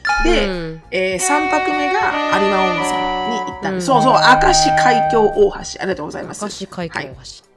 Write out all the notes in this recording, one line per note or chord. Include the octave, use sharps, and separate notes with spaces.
G#5 F6 A6
F#4
D4 D#5 A5
F#3 B5
D#3 D#5 G5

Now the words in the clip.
で、うん。えー、3泊目が有馬温泉に行ったんです。うん。そうそう、明石海峡大橋。ありがとうございます。明石海峡橋、はい。